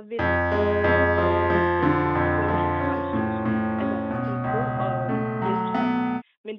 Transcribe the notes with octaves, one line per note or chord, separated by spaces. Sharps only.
F2
G#3
F2
F3
F3
D3
F2
F3
C#4
A2
A2
C#4
B2
C#2
C#2
A3
F#3
B3